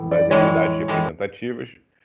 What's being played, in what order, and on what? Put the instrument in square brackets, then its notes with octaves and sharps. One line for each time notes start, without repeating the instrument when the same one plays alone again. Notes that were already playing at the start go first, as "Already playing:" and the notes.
Already playing: [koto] A2 E3
[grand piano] D5
[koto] A2 E3 G#3 [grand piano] C#5
[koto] A2 E3 G#3